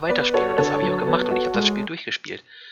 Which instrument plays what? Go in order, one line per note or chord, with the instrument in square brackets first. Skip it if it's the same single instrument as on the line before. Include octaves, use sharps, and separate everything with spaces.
[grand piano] B3 [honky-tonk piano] B4 D5
[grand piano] F#4 [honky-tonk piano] A4 C#5
[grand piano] D3 [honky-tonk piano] A4 C#5
[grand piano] F#3
B3
F#4
G#3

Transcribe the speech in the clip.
weiterspielen und das habe ich auch gemacht und ich habe das Spiel durchgespielt.